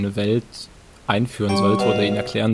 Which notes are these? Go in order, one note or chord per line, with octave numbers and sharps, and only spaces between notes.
G3 G5 C#6
B2 F5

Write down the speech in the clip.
eine Welt einführen sollte oder ihnen erklären